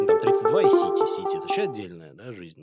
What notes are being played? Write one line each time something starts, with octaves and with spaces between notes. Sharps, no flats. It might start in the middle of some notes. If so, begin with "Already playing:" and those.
Already playing: G4
A4
G4
A4
G4
F4
G4
A4
G4
G4